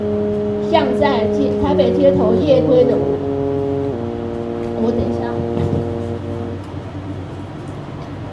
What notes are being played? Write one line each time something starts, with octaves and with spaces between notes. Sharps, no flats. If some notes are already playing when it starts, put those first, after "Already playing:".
Already playing: G#3
F#3
D#3
C#3
C#3
A#2
A#2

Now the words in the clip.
像在街台北街头夜归的我，我等一下，